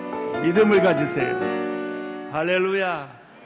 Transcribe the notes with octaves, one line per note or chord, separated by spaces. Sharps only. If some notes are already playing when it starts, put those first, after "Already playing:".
Already playing: F#3 B3 D4
A4
F4
A#2 F3 G#3 F4
E4
F4
F#4
F#3 A#3 D4